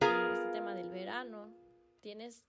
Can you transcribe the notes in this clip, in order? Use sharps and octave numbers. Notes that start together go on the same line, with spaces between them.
B3 F4 G#4 A#4 F5